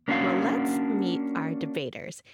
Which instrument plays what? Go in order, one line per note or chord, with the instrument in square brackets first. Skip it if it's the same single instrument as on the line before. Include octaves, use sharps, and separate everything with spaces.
[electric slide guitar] A#3 C#4 D4 F#4 B4 F5